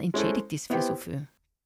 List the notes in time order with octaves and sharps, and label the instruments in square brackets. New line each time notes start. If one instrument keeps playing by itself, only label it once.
[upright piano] G#3 C#4 E4 A4 C5
B3 E4 G4 C5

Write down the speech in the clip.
entschädigt das für so viel.